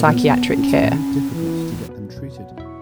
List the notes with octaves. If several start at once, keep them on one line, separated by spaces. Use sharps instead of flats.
B3
C#4
C#4
E3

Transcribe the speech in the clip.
psychiatric it's care. very difficult to get them treated.